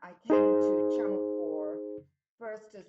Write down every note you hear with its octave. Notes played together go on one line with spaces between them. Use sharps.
D#4 G#4 C5